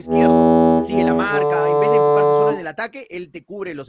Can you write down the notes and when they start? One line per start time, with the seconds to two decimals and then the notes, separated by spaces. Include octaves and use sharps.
0.01 E2
0.85 E2
1.28 D3